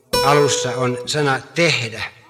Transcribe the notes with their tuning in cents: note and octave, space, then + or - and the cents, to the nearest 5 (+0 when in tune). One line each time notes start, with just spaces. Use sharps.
B4 -10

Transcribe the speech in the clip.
alussa on sana tehdä.